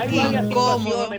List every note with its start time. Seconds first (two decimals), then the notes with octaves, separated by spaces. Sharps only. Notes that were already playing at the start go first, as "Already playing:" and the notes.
0.06 A#2
0.14 C4
0.23 C#4
0.32 G#3